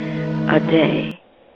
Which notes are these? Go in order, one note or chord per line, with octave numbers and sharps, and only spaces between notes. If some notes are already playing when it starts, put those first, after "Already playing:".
Already playing: D#3 A3 D#4 B4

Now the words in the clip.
a Mhm. day.